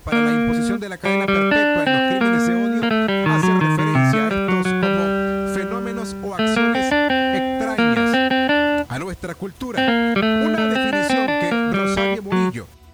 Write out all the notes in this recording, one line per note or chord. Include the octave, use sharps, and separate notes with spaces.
A#3
G3
G3
D4
C4
A#3
A#3
A3
G3
D#3
F#3
D#3
D#3
C3
A3
G3
F#3
F#3
G3
A3
A#3
C4
D4
C4
A#3
A#3
C4
C4
D4
C4
A#3
G3
A3
A3
C4
D4
C4
D4
A#3
G3
G3
F#3